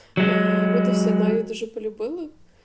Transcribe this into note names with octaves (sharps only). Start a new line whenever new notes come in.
F#3 G#3